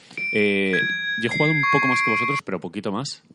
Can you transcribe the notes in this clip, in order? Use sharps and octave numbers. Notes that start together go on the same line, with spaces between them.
D7
G#6
C7
C#6
D7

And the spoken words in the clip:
Eh, yo he jugado un poco más que vosotros, pero poquito más.